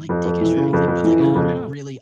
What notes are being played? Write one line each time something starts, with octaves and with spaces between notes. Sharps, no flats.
F2
F2
E3
C#3
F2
F2
E3
C#3
F2